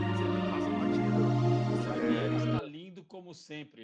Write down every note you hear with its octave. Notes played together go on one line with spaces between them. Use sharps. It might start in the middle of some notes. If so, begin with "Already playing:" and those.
Already playing: G#2 F#3 D4 F4 D5 A#5
D#5
B2 G#3 D4 F4 F5
D#5
B2 A#3 D#4